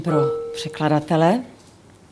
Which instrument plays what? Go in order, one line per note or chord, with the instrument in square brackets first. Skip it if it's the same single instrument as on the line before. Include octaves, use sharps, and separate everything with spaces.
[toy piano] G#4 A#4 C5 G5